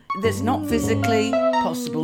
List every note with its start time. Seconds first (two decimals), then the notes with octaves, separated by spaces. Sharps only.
0.10 C#6
0.24 G2
0.70 D#2
0.83 G#2
1.03 F5
1.33 E5
1.53 A#5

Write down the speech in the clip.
that's not physically possible.